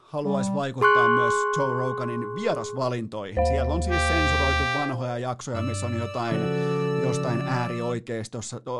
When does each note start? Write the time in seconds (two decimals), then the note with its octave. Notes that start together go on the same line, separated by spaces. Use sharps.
0.25 G3
0.81 G#4 C6 C#6 F#6
3.37 D#2 C5 F5
3.91 G4
5.54 G2 D5 E6
6.31 C#3 F3 F#4 A4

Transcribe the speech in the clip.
haluaisi vaikuttaa myös Joe Roganin vierasvalintoihin. Siellä on siis sensuroitu vanhoja jaksoja, missä on jotain jostain äärioikeistosta